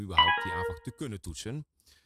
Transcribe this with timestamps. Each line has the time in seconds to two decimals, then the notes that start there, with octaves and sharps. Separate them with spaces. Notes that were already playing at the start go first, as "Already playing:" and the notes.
0.18 B5
0.28 G#5
0.37 A#4